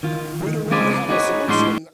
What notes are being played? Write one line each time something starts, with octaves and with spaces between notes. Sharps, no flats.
D#3 F4
D#3
C#2 G#3 C4 D5 G#5 B5
D5
D#4 F#4 G#4 A#4 B4 C#5
A2 G3 G#3 D4 F#4 C6